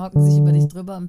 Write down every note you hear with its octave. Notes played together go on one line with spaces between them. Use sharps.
D3